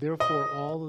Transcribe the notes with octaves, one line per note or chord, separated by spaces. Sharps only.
D#5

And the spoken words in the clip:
therefore all